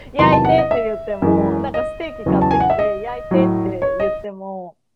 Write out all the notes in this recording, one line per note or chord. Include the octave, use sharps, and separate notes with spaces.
E2 C3 D#3 F#3 C6
A5
F#5
D#5
E5
F#2 E3 G#3
D#5
E2 C#3 F#3
A5
G#5
F#5
E5
D#5
A2 F#3
C#5
D#5